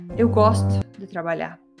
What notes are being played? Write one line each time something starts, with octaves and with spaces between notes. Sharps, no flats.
G2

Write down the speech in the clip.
eu gosto de trabalhar.